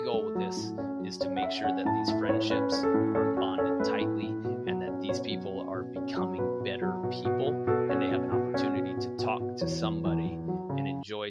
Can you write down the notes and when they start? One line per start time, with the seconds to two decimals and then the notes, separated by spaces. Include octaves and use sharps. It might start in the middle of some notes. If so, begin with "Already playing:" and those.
Already playing: A4
0.14 A3
0.35 F#3
0.57 A2
0.78 C#4
1.00 F#3
1.21 C#4 C#5
1.36 F#5
1.42 C#4 E5
1.64 C#4 F#5
1.85 A2 A5
2.08 A2 E5
2.23 B4
2.29 A2 C#5
2.50 C#4 B4
2.72 C#4
2.83 A4
2.94 A2
3.15 C#4 A4
3.37 C#4 F#4
3.58 C#4 A4
3.80 A3 B4
4.01 A2
4.22 A2
4.44 B2
4.67 F#3
4.87 C#4
5.09 B2 C#5
5.30 F#3
5.52 C#4
5.74 B2
5.96 C#4
6.17 F#3
6.38 B2 B4
6.60 B2
6.82 F#3
7.03 B2
7.25 B2
7.46 B2
7.67 B2 A4
7.89 C#4
8.11 B2
8.32 B2
8.54 C#4
8.75 B2
8.97 B2
9.19 B2
9.40 B2
9.61 E2 C#5
9.83 E2
10.05 E2
10.26 E2
10.48 F#3
10.69 C#3